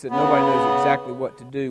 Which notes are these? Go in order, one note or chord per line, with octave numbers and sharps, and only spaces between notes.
C#3 B3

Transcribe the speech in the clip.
that nobody knows exactly what to do